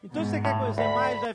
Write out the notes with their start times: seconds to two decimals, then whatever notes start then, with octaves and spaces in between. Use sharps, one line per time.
0.12 G#2 B2
0.45 A2
0.78 D2 B5